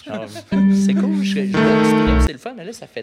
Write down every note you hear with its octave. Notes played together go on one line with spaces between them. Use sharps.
G3
D#3 A3
B1